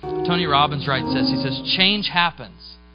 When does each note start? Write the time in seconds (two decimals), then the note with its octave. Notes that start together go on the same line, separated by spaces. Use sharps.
0.03 D#3 F#4
0.24 F2
0.44 F2
0.65 F2
0.85 D#3
0.97 A#3
1.05 C3 C4
1.16 C#4